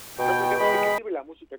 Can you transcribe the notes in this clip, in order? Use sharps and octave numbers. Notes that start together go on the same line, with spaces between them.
B2 G5
G#3 B5